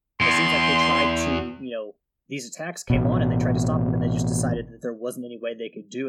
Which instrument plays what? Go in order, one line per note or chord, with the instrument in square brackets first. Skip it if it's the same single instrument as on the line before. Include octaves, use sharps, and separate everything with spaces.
[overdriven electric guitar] E2 [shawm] C6
[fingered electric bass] A1 B2